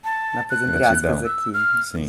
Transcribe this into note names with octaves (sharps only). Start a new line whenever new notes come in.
A5
F#6
E6
F6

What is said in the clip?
Dá pra pôr entre Gratidão. aspas aqui. Sim.